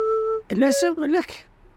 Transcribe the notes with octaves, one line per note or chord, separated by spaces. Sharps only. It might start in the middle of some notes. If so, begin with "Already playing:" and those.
Already playing: A4
C#5